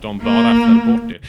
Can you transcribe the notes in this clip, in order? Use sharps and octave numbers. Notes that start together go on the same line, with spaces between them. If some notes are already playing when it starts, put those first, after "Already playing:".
A#3